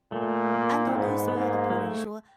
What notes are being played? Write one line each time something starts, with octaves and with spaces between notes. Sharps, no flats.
A#2 A3
A#3
C4
G#2 B3
B3
G#2 A#3
A#3
A3